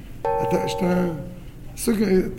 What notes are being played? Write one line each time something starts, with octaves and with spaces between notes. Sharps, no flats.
A#4 C#5 G5 A5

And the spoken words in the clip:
אתה, שאתה עסוק,